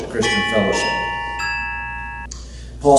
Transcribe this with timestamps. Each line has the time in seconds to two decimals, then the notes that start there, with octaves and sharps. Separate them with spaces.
0.23 G#5 C#6 A6 B6 D7 F#7
0.73 A#5 A6 F7
1.39 E6 G#6 E7